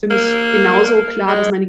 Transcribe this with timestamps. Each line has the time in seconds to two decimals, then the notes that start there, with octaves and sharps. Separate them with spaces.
0.10 A#3
1.28 G#3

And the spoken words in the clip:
für mich genauso klar, dass meine